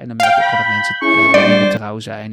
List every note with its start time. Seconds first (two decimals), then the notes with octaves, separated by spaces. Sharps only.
0.20 F5 G5
0.41 B5 G6
1.02 C#4 E4 G#4 C#6
1.34 G3 D4 C5 D5 A6